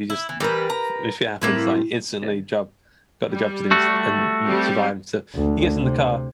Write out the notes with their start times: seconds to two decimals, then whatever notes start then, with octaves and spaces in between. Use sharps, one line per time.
0.10 E4
0.29 E3
0.40 E3 G3 G4 A#4 B4
0.70 A#5
1.42 A2 G3 A#3 C4 E4 B4
3.30 G3
3.71 A3 F#4
4.43 G3 C4 G4
5.34 D2
5.80 C3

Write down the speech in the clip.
You just if it happens, like instantly Yeah. job got the job to do and, and survive. So he gets in the car.